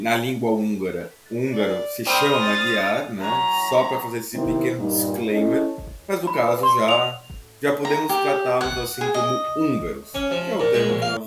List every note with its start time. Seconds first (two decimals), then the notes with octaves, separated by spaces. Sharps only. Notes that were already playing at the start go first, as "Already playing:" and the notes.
1.53 D5
2.07 G3 C4 C5 D#6 F6
2.42 A6
3.22 F#2 C#5 A#5
4.35 C3 D#3 B3 C4 D#4 E4
4.78 G2 A#2 D#4
5.32 C#4 E4 A4 D#5
6.27 B5
6.48 B4
6.63 C6
6.88 F7
7.85 A#5
8.09 G4
8.61 F#5
9.01 G#4
9.14 D#5
10.15 C#4
10.31 F3
10.60 A#2
10.74 G#3
10.89 A#1
11.02 F5